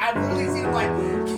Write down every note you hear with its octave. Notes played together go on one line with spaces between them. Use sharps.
G1
F#3
G1
E2
E2
F#3
A3